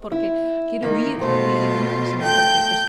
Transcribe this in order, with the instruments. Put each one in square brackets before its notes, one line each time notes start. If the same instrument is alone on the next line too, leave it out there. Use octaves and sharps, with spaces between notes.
[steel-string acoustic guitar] E4
[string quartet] D#3 [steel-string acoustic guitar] A#3
[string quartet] B2 F4 [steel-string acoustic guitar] A3 C5
[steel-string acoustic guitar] A3 A4 [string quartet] G5 G6